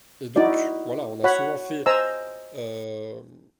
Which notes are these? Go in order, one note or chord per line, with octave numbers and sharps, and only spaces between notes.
D#4 E4 F#4 D5
F#4 C#5 F#5 B5
C5 D#5 G#5 A#5 E6